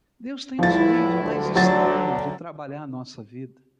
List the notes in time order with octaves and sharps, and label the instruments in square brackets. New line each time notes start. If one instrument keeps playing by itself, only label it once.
[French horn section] E2 A2 E4 [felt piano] F3 A6
[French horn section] D2 D3
[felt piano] F#3 A6